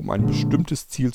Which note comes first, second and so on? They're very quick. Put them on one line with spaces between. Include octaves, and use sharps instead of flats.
A#2 G#3 D3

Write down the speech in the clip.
um ein bestimmtes Ziel